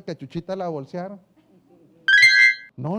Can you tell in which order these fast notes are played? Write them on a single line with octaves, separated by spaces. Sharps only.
G6 G#6 B6 C7